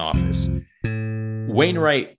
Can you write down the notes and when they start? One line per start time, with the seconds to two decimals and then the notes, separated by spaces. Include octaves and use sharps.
0.13 C2 F2 F3
0.84 A2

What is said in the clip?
office. Wainwright